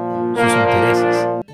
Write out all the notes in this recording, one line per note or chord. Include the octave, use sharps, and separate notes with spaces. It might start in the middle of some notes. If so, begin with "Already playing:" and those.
Already playing: A#2 F3
A#2 F3 A#3
A#3
D4